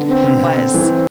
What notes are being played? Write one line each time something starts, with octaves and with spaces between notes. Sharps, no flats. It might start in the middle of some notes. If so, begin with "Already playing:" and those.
Already playing: D3 B3
C4
E3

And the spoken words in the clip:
Mm-hmm. was